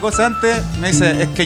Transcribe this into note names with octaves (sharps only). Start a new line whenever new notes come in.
E6
A1
D3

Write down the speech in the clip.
cosa antes. Me dice, es que